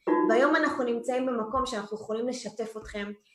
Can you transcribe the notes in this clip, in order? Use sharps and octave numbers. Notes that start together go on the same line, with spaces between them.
D#4 F4 F#4 B4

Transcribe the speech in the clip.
והיום אנחנו נמצאים במקום שאנחנו יכולים לשתף אתכם,